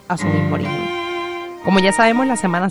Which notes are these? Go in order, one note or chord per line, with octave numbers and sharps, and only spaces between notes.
G2 F3
F4 G5
D#4 A#4